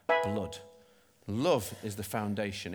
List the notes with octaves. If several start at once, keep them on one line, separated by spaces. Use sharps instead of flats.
B4 E5 G#5 B5